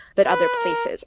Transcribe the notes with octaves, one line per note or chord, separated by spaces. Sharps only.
B4
A#4